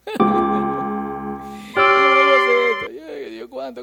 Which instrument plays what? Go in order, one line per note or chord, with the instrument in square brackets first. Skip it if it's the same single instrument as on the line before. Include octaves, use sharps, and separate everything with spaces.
[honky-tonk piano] C#2 [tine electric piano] G5 D6
[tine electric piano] G4 C#5 E6 [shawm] D5 [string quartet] C6 [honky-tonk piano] F6